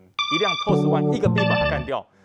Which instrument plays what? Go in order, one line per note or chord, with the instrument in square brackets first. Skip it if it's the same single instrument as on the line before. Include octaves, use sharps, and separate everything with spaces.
[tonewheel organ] D6
[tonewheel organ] D3 [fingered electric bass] F#3
[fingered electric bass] A#2 F3 A3
[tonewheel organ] D5 A5
[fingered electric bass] D2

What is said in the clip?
一辆 TOS One，一个兵把他干掉。